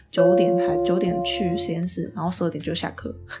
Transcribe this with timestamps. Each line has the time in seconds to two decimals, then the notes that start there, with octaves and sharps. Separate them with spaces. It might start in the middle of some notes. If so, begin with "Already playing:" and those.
0.18 F4 C#5